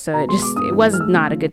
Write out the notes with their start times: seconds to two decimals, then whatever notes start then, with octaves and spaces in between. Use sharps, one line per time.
0.14 B2 A#5
0.28 G#3 C6
0.42 B2 D6
0.56 G2 D#6
0.72 E3
0.86 G#3
0.93 F6
0.99 A3 E6
1.14 C#3
1.28 F3